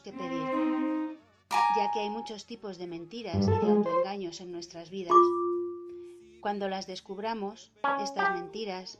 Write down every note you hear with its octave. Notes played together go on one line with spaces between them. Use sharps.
C4
D#4
G#5 A#5 D6
G2
A4
G#3
C5
F4 D6
C#4
G4